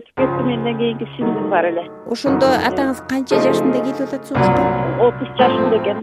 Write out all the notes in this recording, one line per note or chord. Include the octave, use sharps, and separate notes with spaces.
C#2 C#3 F3
D#3 F#3 A3
F2 D#3 F#3
C#3 F3 A3 D#4
C2 A#2 F#3
A2 F3 C4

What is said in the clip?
өтүп кетти менден кийинки сиңдим бар эле. Ошондо атаңыз канча жашында кетип атат согушка? отуз жашында экен